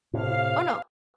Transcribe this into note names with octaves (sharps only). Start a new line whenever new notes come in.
A2 C3 F5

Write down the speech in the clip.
¿O no?